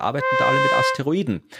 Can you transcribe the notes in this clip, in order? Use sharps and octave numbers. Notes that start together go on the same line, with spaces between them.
C5